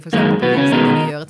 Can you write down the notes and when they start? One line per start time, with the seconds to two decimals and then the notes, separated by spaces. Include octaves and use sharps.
0.13 F#2 D#3 G#3 A#3
0.42 B2 B3
0.57 C#3 C#4
0.72 B2 D#3 G#3 D#4